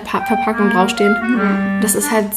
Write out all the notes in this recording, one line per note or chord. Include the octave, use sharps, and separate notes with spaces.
G5
A#3
F5
F#4
G3
D4